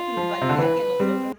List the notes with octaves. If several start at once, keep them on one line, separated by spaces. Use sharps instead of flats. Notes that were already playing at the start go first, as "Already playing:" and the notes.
Already playing: F4
F3
C3
D3
E3 B4
G3 C4